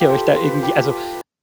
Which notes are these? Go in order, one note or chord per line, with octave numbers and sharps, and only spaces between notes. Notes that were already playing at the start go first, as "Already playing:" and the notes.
Already playing: F4 G4
A4 C5
B4
C5
B4
C5
G4 B4